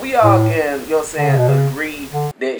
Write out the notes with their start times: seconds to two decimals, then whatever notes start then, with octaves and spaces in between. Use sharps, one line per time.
0.23 A2
1.18 D3
1.28 C#3
1.38 B2
1.48 C#3
2.13 D3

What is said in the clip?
We all can, you know what I'm saying, agree that